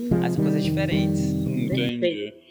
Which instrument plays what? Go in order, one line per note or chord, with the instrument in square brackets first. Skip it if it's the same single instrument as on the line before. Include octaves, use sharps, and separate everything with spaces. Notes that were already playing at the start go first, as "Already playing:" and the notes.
[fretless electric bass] C3 F3 G#3
C3 D#3 G3
F2 D#3
F2 D#3 G3
C3
C3
C3